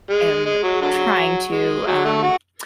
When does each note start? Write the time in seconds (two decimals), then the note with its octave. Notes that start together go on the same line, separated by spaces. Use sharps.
0.10 G#3
0.46 G#3
0.63 F#3
0.81 D3 F#3
1.51 G#3
1.87 F#3
2.05 A3
2.22 F#4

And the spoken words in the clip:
am trying to um,